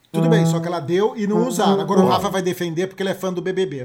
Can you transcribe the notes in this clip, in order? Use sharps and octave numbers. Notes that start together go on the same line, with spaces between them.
E3
F3
G3
F#3